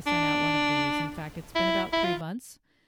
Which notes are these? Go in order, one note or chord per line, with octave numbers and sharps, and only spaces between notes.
D4
E4
E4
F4